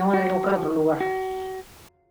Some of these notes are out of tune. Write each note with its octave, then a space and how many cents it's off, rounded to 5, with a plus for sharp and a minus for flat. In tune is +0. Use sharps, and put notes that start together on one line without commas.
F#4 +35
F#4 +35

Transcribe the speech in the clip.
vamos a tener que buscar otro lugar.